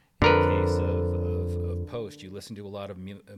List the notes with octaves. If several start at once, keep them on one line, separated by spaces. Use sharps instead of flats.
F2 D3 A#4 B4